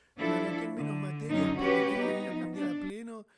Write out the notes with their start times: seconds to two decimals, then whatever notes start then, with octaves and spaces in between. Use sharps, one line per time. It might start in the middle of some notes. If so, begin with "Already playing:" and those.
0.17 F3 D4 E4 A4
0.77 D3
1.30 F#2 D3 F#3 C#4 D#4
1.60 C#4 F#4 G4 B4 C#5
1.98 B3 D#4
2.54 D4